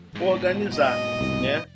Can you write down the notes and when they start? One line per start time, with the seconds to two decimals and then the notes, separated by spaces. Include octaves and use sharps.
0.15 G#2 B2
0.75 D#5
1.21 C2